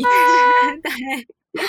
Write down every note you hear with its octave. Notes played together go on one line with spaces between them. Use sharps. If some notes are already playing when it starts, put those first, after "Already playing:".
B4